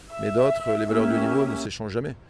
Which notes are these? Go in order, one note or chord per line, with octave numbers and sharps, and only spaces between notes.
E5
A#3 C#4 G4 E5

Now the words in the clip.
mais d'autres, les valeurs du haut niveau ne s'échangent jamais.